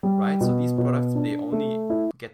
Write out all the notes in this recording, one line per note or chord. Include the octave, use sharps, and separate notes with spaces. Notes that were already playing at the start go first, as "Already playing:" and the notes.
G3
B2
B2
D4
A3
E4